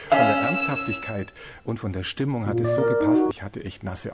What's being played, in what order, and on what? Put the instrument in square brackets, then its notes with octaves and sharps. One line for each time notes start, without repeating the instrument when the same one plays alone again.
[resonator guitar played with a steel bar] C#4 [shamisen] F5 [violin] E6
[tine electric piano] A#2
D5
A#4
D#4
F#4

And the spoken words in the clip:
Von der Ernsthaftigkeit und von der Stimmung hat es so gepasst, ich hatte echt nasse